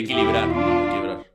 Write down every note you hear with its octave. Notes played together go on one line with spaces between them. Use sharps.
E2 B2 E4 G4
D4 F4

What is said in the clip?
equilibrar, ¿no? Equilibrar.